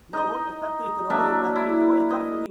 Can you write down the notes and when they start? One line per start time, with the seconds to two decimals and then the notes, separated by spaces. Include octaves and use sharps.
0.13 D#4 D#5
1.10 F#3 A#3 D4 E5
1.56 E4
2.10 D#5